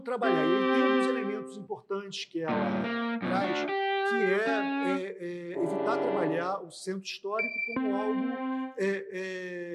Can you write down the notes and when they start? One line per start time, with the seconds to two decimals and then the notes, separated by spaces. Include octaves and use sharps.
0.23 C4 G4
2.49 G2 A#2
2.84 A#3
3.22 F#2 B2
3.41 D4 F#4
3.69 G4
4.47 C#4
5.54 F#2 C#3 D4 E4 G4 G#4
7.39 D7
7.76 C4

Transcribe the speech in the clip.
trabalhar. E aí tem alguns elementos importantes que ela traz, que é, é, é evitar trabalhar o centro histórico como algo é,